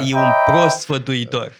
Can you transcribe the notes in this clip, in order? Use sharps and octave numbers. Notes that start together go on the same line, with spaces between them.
C#5 D#5 E5 G5 A#5 B5